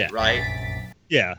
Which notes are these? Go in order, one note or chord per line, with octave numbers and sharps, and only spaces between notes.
F1 A#1 F#2 D6 A6 B6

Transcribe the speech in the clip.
Yeah. right? Yeah.